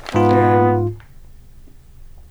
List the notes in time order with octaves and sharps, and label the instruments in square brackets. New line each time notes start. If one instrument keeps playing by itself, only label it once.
[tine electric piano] G#2 F4 [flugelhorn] B3